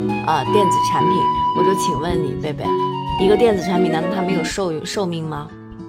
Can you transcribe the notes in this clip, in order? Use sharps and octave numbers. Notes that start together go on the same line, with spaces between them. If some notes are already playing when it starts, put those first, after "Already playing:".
Already playing: A#2 G#3 D#4 F#4
G#5
A#5
A#2 G#3 D#4 F#4 B5
D#3 A#3 D#4 F#4
D#3 A#3 D#4 F#4
C#3 F#3 C#4 F#4
C#3 F#3 C#4 F#4 B5
B5
A#5
A#5
F#3 A#3 D#4 F#4 F#5
F5
F#5
D#5
F5
F#3 A#3 D#4 F#4 F5
D#5
C#5
F5
F3 B3 D#4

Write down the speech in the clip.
呃电子产品。我就请问你，贝贝，一个电子产品难道它没有寿寿命吗？